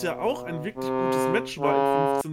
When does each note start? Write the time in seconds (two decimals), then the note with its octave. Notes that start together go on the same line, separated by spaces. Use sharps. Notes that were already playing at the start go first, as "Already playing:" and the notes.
Already playing: B2
0.77 C3
1.60 C#3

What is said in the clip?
ja auch ein wirklich gutes Match war in 15